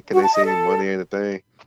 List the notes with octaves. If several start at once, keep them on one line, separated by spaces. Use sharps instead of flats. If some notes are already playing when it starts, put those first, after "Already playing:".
F#4
A5
D#5
A4